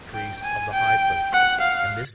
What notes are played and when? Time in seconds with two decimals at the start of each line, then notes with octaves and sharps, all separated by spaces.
0.14 G5
0.43 G#5
0.73 G5
1.33 F#5
1.61 F5